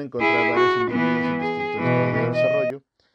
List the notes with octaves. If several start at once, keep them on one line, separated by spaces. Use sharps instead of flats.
E4 G#4
F#4
E3 B3
G#4
B2 E3
D#5